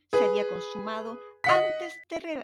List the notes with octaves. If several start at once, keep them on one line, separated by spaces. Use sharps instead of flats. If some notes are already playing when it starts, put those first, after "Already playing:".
G#4 B4
D#5 F#5 B6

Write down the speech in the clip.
se había consumado antes de